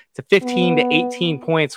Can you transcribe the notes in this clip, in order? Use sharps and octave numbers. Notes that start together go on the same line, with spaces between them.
B3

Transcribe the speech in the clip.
to 15 to 18 points,